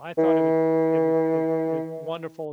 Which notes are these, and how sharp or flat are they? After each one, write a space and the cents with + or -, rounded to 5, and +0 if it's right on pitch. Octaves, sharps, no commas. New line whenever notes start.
E3 -35